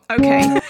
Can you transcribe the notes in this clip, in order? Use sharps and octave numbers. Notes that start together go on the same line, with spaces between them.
C#4